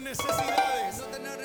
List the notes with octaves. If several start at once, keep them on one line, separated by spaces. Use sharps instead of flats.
C#6
E5
G5
F5
G5